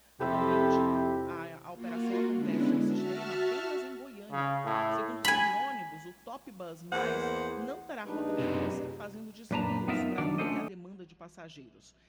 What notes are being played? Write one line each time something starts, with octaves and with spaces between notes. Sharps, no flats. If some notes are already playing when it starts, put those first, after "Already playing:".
F2 C3 E4 G4 A4
A#3 F4 F#4
D3 G#3 B3 C#4 D4 E4
F#4 E5 A5 F6
C#3
A2
G#5 B5
E2 A#3 C5 F#5
A#1 G#3 D4 D#4 G4 B4
F#2 C3
F#2 A#2 D4 B4 A5 A#5
F#2 B3 D#4 F4 A#4 E5
D#3 F#3 D4 D5
A3 C#4 D4 A4 C5 D#5